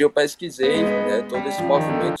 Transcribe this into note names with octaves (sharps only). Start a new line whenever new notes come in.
B3
G#3
B3
B3
G3
F3
D#3
D3
F3